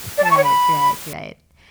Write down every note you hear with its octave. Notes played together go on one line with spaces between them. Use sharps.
D5
A5
C#6
C#5
B5